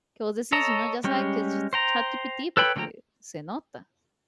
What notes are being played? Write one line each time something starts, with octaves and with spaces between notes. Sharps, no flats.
A4 C#5 D#5 A5 A#5
G3 G#3 C#4 G4
C5 G5 A#5
A4 B4 C#5 G5 B5
D3 A3 A#3 G5 A#5